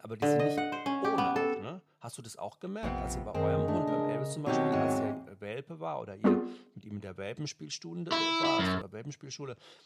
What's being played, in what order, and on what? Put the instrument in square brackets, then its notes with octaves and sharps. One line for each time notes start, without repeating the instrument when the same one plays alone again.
[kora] D3
D#5
F#5
C5
C#4
G4
B3
A4
[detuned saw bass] A#1 [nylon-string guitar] F2 C3 B3
[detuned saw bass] F#2 [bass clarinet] D#3 [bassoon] G#3 [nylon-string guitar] C4
[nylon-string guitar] A3 [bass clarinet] D4
[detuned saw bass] C#3 [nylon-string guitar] A#4
[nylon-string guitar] B2 D#4 G4 [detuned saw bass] D#3 [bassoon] F#3 [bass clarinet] C4
[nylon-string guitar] E2 G#2 G#3
[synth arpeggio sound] G3 B3 C4 F4 G#4
[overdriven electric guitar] E4
E4
F#2